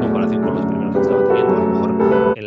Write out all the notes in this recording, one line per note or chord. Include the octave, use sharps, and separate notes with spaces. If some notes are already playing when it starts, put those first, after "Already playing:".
Already playing: E2 B2 F#3 A3 F#4 A4
F#2 D3 A3
E2 C3 G3 G4 B4
G4 B4
F#4 A4
F#2 F#3 A3
D2 C3 G3 A4
B4